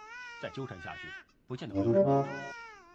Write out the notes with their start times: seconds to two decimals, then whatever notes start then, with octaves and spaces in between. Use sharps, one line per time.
1.72 G2
1.82 A#2
1.92 G3
2.02 C#3